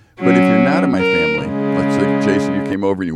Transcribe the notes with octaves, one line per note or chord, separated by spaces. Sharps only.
F#3 C#4
A#4
C#3 G#3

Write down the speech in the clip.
But if you're not in my family, let's say Jason, you came over and you